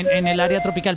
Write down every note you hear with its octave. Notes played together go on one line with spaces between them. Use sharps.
C#5
F5
C5
F5